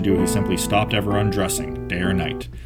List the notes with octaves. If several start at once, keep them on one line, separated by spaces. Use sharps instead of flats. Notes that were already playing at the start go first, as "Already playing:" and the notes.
Already playing: A2
A3
E3 B3
E3
B2 G4
B2
B2 G4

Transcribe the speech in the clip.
do he simply stopped ever undressing, day or night,